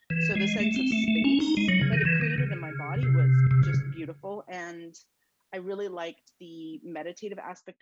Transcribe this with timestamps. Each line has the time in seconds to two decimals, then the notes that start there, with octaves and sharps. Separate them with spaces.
0.10 E3
0.35 G#3
0.60 A3
0.76 C4
0.92 A3
1.08 A3
1.24 C#4
1.40 D#4
1.57 G#3
1.69 F#3
1.81 C#3
1.93 D#3
2.05 E3
2.21 D#3
2.38 C#3
3.03 C3
3.51 C3
3.63 C#3